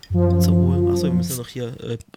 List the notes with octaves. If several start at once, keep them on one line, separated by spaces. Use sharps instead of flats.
F#2 F3